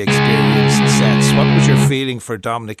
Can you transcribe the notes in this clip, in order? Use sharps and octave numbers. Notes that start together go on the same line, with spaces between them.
C#2 G#3